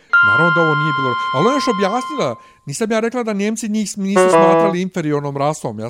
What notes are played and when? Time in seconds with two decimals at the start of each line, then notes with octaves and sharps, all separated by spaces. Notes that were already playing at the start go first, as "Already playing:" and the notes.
0.13 C6 F6
4.16 F#3
4.32 E3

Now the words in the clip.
naravno da ovo nije bilo... Ali ona još objasnila, nisam ja rekla da Njemci njih nisu smatrali inferiornom rasom, ja